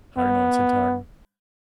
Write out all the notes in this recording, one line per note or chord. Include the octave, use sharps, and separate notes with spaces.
B3